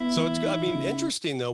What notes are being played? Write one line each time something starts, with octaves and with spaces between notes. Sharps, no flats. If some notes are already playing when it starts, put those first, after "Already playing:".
Already playing: B3 E4
E3
D#4
C#3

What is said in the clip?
So it's I mean interesting though.